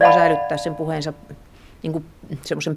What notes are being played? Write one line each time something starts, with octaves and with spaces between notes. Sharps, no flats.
D5 D#5 F5 F#5 A5 B5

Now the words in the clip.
voi säilyttää sen puheensa niin semmoisen